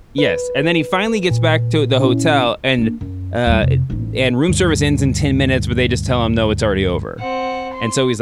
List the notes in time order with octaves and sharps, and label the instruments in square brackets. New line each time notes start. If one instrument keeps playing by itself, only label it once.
[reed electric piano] B4
[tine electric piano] A#2
[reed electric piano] C#4 E4
[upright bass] A#3 D4
F#2
D#2 G3
F2 C3
A1 D#4
[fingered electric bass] D2 G2
[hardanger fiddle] C4 F#5
C6